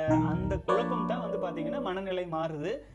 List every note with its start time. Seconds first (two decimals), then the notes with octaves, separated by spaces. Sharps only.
0.08 B1 E2 D#3 A#4
0.68 F3 A#3 D4 B4 C#5 D5